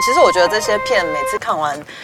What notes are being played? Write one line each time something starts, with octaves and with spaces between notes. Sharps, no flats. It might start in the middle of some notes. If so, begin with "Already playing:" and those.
Already playing: C6
A#5
D#5
D#5
C5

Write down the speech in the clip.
其实我觉得这些片每次看完，